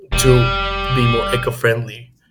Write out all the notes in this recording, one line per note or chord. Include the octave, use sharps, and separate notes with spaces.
F1 G3